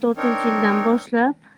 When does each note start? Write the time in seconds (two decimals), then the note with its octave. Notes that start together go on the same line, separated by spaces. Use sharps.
0.17 C4 D4 D#4 A#4 C#5